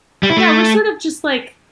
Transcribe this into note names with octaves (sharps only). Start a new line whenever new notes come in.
G3
E4
A3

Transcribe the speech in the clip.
Yeah, we're sort of just like